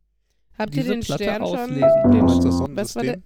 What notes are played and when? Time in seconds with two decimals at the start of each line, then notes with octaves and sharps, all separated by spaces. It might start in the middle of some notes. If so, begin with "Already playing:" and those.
1.82 E5
2.04 G1
2.21 F2